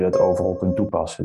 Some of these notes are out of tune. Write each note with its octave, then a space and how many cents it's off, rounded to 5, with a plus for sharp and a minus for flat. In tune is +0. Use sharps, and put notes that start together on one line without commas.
C#5 -45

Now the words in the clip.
dat overal kunt toepassen.